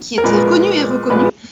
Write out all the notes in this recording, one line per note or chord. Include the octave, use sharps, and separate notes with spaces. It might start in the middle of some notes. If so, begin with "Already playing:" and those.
A#4
A#2 F3 G#3 B3 B4
A#2 F3 G#3 B3 B4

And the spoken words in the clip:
qui était connue et reconnue